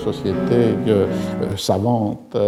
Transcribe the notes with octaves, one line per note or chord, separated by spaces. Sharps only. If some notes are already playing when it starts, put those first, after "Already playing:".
Already playing: E2 C#3 E3 A4
E2 C3 F#3
G#2 F#3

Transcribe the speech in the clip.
sociétés euh, savantes